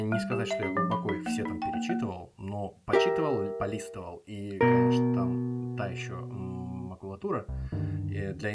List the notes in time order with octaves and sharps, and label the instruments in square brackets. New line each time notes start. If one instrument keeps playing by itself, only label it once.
[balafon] G3
G4
E5
C#4
F3
B5
D#4
A#3
D#4
G5
A#3
A#3
[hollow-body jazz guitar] G4 A#4 E5
B2 A#4
[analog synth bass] C2
[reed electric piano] D2 D3 D#3 [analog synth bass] G2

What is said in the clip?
не сказать, что я глубоко их все там перечитывал, но почитывал, полистывал, и, конечно, там та еще макулатура для